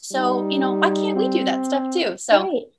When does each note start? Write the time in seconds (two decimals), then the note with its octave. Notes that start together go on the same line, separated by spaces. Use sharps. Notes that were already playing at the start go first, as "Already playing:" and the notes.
0.12 G3 D#4
1.15 C4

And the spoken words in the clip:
So, you know, why can't we do that stuff too? So right.